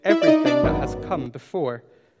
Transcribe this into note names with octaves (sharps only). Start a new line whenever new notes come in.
E4 E5
D5
D#4 D#5
D4 D5
G#1 F#2 D#3 F#3 B3